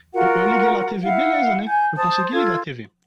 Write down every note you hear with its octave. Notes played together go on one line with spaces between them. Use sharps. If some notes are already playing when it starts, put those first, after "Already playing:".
F4 F#4 A#4 F#5
E4 F5 F#5
G#5 G6
C5 A5 D#6
F4 A4 F5 G#6